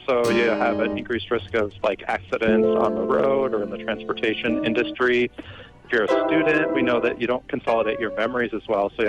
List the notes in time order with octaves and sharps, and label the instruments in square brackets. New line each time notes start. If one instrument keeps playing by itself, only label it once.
[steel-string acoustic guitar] D#3 G3 G#3 D4 D#4
[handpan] A3 F4 A4
C5
D#4 D5
[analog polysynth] D#4 E4 G4 B4 C5 E5
C#5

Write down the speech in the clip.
So you have an increased risk of like accidents on the road or in the transportation industry. You're a student, we know that you don't consolidate your memories as well, so you